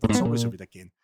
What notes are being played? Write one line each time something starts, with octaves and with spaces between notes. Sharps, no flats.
A2
G#2
B3
F#3
A#2